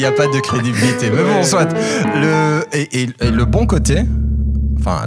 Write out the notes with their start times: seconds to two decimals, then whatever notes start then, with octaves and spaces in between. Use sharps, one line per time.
0.03 G#4
0.25 C6
0.49 D6
0.82 B3
1.60 E3
1.75 A3
2.05 G#2
2.33 A5
3.23 C#2 A2 G#3